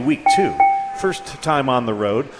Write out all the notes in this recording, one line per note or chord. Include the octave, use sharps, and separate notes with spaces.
G5
G5